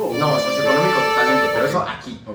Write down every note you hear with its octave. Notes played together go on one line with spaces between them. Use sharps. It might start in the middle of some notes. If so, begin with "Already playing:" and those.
D5
A4